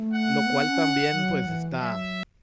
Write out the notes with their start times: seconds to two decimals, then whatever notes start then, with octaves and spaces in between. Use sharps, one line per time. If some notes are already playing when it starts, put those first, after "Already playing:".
Already playing: A3
0.13 F#5
0.46 B3
0.68 C#4
1.13 F#3
1.46 E3
1.79 F#3 E5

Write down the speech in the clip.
lo cual también pues está,